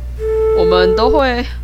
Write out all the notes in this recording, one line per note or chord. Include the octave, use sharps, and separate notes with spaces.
A4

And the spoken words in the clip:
我们都会